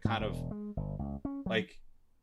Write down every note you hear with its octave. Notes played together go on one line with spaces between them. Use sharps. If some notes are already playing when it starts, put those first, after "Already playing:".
G#2
E1
G#3
G1
C#2
C#4
F#3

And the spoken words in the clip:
kind of like